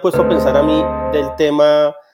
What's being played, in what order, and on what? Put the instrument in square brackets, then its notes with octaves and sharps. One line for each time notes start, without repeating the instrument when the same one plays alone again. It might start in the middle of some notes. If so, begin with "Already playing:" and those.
[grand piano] D2 G#3 C4 [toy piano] B4 [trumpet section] C5 D#5 A5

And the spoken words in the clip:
puesto a pensar a mí del tema